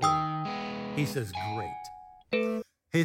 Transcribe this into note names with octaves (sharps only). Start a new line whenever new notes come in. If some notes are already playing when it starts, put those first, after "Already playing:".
D#3 G5 D#6 E6
G#3 B3
F#5 G#5
A3 A4 B4